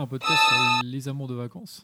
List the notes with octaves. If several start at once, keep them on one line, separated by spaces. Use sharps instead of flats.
A5 D#6 E6